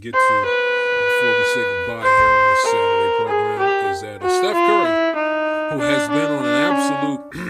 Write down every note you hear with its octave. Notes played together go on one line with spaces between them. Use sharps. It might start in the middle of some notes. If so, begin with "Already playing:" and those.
C5
B4
C5
A#4
G#4
G4
F#4
F4
E4
D#4
D4
D4
D4
C#4